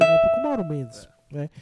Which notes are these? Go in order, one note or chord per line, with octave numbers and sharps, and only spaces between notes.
E5